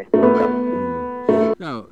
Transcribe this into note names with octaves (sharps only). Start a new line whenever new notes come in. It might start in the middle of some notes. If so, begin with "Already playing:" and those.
A3
B3
A3